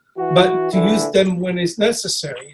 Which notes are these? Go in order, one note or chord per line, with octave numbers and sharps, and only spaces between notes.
E3 F#4
A#2 D3 E3 A3 E4